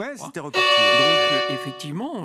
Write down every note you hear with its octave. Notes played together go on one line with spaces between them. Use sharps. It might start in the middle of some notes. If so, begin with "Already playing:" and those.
F#4 D5